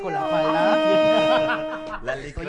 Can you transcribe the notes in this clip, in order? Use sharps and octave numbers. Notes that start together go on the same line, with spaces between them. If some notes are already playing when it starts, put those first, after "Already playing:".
D#4 D#5